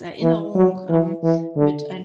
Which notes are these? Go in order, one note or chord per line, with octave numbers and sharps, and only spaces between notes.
E3
F#3
E3
E3
D3